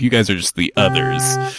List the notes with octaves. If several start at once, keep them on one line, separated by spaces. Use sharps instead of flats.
C3 G4